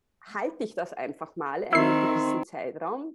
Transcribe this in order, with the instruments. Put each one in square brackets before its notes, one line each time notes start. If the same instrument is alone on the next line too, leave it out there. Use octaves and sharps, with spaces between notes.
[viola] D#3 C4 [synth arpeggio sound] E4 C7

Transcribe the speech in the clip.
halte ich das einfach mal einen gewissen Zeitraum.